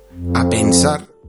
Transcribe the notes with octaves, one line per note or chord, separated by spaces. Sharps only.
F2